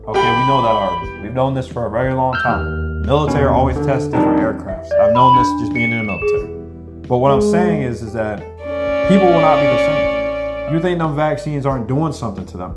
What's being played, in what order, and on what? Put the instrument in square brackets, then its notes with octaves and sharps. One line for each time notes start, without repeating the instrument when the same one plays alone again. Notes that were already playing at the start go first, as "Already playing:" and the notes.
[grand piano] G4 G5 [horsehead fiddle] B5
[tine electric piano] E6 F6 G6
D#2 F6
D#2 B2 C#4
D3
D#3 F3 G3 C4 D4 D#4
[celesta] E5
D5
B5
D4
C#7
E7
G#4
[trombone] G#3
[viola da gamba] C#4 D5